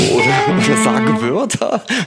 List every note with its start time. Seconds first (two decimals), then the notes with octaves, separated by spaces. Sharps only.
0.20 A4
0.30 G4
0.39 G#4
0.49 F#3
0.59 A3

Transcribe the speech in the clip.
oder, oder sagen Wörter,